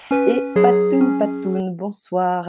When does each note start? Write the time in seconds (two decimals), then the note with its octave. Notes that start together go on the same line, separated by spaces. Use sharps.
0.11 C#4 B4
0.56 F#3 G#4
1.01 C#4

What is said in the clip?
et Patoun Patoun, bonsoir.